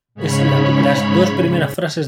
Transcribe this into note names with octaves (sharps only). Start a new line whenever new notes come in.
G#2 C#3 C#5 B5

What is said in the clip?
es la- las dos primeras frases